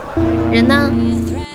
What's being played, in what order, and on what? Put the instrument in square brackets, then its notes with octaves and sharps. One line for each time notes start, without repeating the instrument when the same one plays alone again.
[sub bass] F2 [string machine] A#2 [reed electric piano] E4